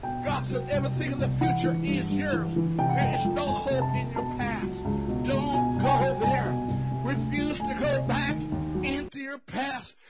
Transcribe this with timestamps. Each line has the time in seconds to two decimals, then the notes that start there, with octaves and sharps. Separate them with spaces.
0.03 B2 G5
0.26 C2
0.49 F#3
0.72 C2
0.95 B2
1.18 C2
1.41 E3 F#5
1.64 E3
1.87 G2
2.09 G2
2.33 E3
2.56 E3
2.78 C3 G5
2.89 F#5
3.00 F2 G5
3.13 G5
3.25 F3
3.47 F2 G#5
3.70 C3
3.82 A5
3.93 F2
4.16 B2 A5
4.39 C#2
4.62 F#3
4.85 C#2
5.08 B2
5.31 C#2
5.53 B2 G#5
5.76 C2
5.83 G5
5.88 G#5
5.99 F#3
6.23 C2 G#5
6.45 B2
6.68 C2
6.91 C3
7.15 D2
7.37 F3
7.60 D2 G#5
7.83 C3
8.06 D2
8.29 D#3
8.52 D#2
8.75 F#3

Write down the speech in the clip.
God said everything in the future is yours. There is no hope in your past. Don't go there. Refuse to go back into your past.